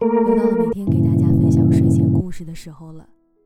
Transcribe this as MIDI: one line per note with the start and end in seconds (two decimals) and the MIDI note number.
0.01 0.72 57
0.01 0.72 58
0.01 0.72 70
0.87 2.20 43
0.87 2.20 46
0.87 2.20 49
0.87 2.20 52